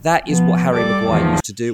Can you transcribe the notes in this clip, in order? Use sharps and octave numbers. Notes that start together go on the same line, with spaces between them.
F3 B3
G3 A4 D5 D6
E2 D#3 F3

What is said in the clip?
That is what Harry Maguire used to do.